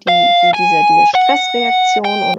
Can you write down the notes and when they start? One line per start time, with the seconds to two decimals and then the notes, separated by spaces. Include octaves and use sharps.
0.08 F5
0.53 G#5
1.15 F#5
2.05 G5